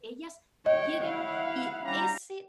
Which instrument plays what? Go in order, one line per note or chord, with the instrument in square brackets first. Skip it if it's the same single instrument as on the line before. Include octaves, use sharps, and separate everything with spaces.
[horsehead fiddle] C#5 G5 [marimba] D#5
[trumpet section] E4 [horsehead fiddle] F5 F#5
[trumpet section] G3 A#5 [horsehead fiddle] C#4 D4